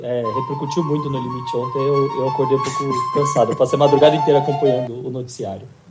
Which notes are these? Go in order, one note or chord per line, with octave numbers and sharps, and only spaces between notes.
C6
A#5
A5
A#5
C6
C#6
C6
A#5
C#6
A#5
C6
C#6
C#6
A#5
A5
C6
C#6
C#6
C6
C6
C#6
C#6
A5
F#5
F5
A5
F#5
F#5
F5
D#5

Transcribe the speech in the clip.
É, repercutiu muito no limite ontem, eu, eu acordei um pouco cansado. Eu passei a madrugada inteira acompanhando o noticiário.